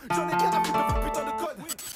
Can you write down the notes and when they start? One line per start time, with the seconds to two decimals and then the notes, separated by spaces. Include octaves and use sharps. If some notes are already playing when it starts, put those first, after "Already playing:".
0.10 F3
0.32 F3
0.52 A3
0.74 A3 D5
0.95 A3
1.17 A3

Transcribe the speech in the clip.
J'en ai rien à foutre de vos putains de codes